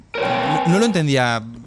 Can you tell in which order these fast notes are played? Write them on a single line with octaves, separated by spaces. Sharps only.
A#4 C#5 B4 G5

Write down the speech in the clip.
no, no lo entendía